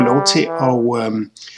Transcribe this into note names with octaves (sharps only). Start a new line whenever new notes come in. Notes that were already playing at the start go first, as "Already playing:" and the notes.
Already playing: G3
E3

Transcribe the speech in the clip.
lov til at, øh,